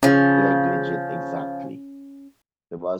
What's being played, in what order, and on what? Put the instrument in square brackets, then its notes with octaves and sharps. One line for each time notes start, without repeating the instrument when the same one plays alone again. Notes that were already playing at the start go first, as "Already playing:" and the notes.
[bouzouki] C#3 F3 [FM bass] C#4